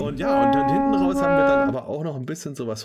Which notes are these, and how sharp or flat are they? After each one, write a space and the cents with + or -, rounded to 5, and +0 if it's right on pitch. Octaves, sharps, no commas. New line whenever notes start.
C#4 -10
C#4 +5